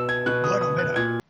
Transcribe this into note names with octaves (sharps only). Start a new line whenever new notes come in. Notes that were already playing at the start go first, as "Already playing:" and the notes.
Already playing: B2 E6
G#6
B2 F#6
D#6
D#6
F#6
A#2 G#6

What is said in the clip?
Bueno, mira,